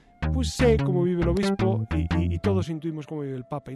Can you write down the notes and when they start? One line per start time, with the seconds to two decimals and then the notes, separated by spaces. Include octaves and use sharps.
0.22 D#2
0.60 D2
0.79 C#3
1.22 C2
1.43 G3
1.59 A2
1.91 E2
2.11 F2
2.44 G2